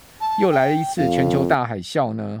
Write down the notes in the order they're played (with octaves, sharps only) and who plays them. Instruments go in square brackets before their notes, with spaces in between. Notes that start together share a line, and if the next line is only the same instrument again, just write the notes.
[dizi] A5
G5
[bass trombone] F2 [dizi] F5